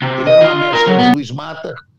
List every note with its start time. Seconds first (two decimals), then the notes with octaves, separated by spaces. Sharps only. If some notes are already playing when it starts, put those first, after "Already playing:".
0.02 C3
0.27 D#5
0.41 F4
0.73 A#4
0.87 F#3
0.99 B3